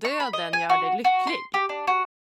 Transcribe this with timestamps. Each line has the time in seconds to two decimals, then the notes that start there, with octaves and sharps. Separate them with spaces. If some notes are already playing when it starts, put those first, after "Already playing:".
0.05 C#6
0.20 B5
0.33 D#5
0.53 G#5
0.70 F#4
1.04 F#4
1.27 C6
1.54 G4
1.69 D4
1.87 F#4